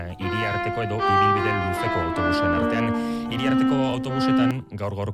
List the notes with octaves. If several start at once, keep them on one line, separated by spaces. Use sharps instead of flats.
F4
G4
F4
E4
D4
A#3
C4
C4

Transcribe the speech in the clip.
hiri arteko edo ibilbide luzeko autobusen artean. Hiri arteko autobusetan gaur